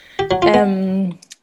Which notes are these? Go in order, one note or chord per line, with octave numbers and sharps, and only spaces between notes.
G4
F#3
F4
B3